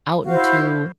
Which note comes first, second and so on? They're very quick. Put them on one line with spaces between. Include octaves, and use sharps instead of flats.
F#4 F5 C5 E4